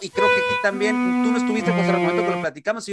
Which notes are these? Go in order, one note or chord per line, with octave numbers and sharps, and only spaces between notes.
B4
B3
F3